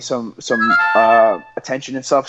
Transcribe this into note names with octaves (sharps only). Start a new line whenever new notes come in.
G#6
E6
F5
A5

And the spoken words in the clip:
some some uh, attention and stuff.